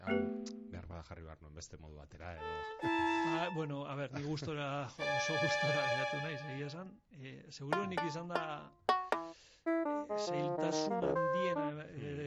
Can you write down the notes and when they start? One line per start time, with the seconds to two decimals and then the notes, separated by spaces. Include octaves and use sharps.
0.07 A3 B3 G4 B4
2.38 A4
2.82 E4 A5 A#5
4.99 D5 G#5
7.73 F4
7.97 D4
8.35 F4
8.89 F#4
9.12 E3
9.67 E4
9.85 D4
10.10 G#3
10.27 F3
10.58 D#3
10.72 D#3
10.90 A#3
11.02 C#2
11.16 C5
11.56 D4